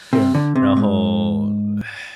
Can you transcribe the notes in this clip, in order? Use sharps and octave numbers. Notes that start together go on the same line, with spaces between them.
C3
D3
C3
G#2